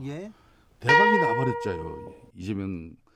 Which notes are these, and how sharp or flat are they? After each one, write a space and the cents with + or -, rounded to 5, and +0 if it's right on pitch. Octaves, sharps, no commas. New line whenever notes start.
A#4 +30 A#5 +0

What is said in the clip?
예. 대박이 나버렸죠요. 이재명